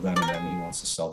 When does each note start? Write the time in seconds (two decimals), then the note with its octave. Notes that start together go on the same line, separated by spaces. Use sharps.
0.16 D5
0.22 A#4
0.28 C4
0.34 G#4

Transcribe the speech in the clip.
done and then he wants to sell